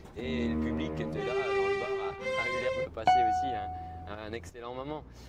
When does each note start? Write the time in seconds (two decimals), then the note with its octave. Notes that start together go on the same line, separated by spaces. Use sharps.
0.22 D#2
1.21 G4
2.22 C5
3.07 F#5